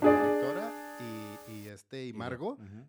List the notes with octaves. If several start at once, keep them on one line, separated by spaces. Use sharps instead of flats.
D4 G#4 D5